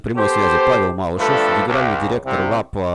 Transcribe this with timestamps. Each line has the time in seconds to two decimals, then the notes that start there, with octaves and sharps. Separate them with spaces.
0.17 B3 G4 A4 C5
1.18 G2 F3 A3 D4 A4 B4
1.67 C#2
2.25 C2 C3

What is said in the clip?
прямой связи Павел Малышев, генеральный директор ЛАП